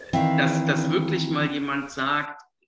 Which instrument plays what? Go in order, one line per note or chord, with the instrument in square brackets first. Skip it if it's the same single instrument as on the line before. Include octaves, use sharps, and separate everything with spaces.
[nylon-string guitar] D#3 E3 [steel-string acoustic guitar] C4 E5 F5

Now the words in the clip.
dass, dass wirklich mal jemand sagt,